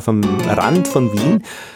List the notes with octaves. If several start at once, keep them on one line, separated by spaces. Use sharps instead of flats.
G#2 A3 F#4 G4 F#5
F3 E4
C4 G#4 F5
C#4
C5
G2 B2 D#4 E4 C#5